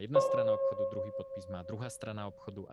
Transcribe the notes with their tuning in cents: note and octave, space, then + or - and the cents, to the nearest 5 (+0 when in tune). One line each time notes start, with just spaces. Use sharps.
C#5 -45